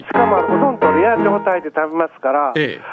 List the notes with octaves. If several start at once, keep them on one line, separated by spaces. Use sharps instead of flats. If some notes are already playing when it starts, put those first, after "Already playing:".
F#2 G#4
A#4
E3 G#3
F#2 A#4
E3 G#3